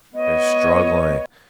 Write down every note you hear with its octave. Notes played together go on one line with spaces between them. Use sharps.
B3 C#5 D#5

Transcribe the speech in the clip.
They're struggling.